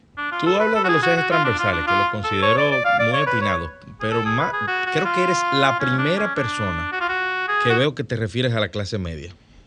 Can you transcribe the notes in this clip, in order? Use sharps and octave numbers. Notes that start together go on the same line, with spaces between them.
D4
F4
A4
B4
A4
F#4
G#4
F#4
F#4
F4
D4
F4
D4
F4
A4
C#5
D5
D5
F5
D5
C#5
B4
C#5
G#4
A4
G#4
B4
G#4
F#4
F#4
F4
C#4
D4
C#4
D4
F#4
F4
F#4
G#4
F#4